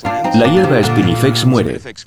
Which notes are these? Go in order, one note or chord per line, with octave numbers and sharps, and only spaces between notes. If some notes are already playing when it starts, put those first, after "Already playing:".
D4 F4
C4 D#4
A#3 D4
F3
C3 D#3
A#2 D3
A#2